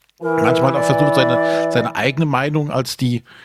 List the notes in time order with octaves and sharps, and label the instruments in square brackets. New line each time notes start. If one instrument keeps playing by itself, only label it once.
[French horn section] E3 [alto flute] A#4
[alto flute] D5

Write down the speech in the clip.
manchmal auch versucht, seine, seine eigene Meinung als die,